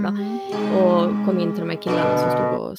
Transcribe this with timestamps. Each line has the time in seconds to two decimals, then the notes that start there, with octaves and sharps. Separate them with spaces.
0.18 G4
0.52 B2 G#3 D#4 G#4
1.87 B2 D3 A3 B3 D4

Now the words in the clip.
då. Mm. Och kom in till de här killarna som stod och